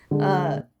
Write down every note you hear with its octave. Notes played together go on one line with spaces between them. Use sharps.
D3 G#3